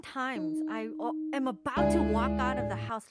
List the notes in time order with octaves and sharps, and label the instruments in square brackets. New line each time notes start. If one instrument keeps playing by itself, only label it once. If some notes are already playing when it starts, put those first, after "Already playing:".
[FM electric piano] D#4
[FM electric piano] D2 [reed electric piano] G#3 E4 F4 [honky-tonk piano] D4 G#4
[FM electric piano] A2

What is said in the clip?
times I uh, am about to walk out of the house